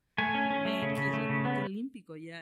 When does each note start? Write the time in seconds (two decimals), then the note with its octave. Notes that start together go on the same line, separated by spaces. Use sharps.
0.18 A3 G#5
0.35 C#4
0.50 C#4
0.65 A3
0.82 C#3
0.97 C#3
1.13 A3
1.29 C#3
1.45 B3